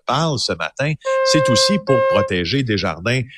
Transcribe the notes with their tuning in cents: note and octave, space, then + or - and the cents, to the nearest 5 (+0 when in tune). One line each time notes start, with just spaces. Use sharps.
C5 +15
C5 +35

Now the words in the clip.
parle ce matin, c'est aussi pour protéger Desjardins